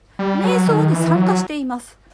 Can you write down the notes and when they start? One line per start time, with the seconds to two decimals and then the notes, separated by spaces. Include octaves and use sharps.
0.19 G3
0.44 F#3
0.68 D#3
0.91 E3
1.15 F#3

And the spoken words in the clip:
瞑想に参加しています